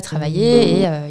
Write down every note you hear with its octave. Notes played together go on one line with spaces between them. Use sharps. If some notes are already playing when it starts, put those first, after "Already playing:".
D#3
A#3 C#4 G#4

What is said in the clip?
travailler et il